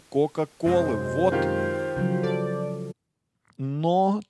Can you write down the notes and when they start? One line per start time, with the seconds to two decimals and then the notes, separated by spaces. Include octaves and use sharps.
0.65 F#2 C3 G#3 C5
1.32 D#3 F4 G4
1.97 C#3 F3 F#3
2.23 A4 D5